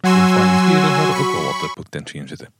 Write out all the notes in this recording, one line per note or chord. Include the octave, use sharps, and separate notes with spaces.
F#3 F#4 G#5 C6 E6
B5 C#6